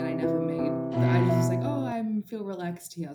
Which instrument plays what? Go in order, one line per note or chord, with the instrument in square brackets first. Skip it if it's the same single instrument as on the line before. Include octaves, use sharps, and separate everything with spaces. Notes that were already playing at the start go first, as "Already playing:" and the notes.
Already playing: [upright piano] C3 E3
E3
C3
[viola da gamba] B2 [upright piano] E4
[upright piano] E4
E4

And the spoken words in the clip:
And I never made that. I just was like, oh, I feel relaxed here.